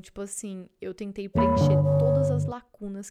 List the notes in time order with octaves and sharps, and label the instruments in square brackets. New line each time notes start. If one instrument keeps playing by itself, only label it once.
[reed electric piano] E2 A#3 B5 [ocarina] C#5
[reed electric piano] G2 D3
[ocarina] C#5